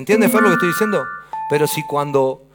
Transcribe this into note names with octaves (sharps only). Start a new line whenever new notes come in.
A#3 B3 C5 C#7
D6 F6 F#6 A6
A5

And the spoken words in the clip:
entiende Fer lo que estoy diciendo? Pero si cuando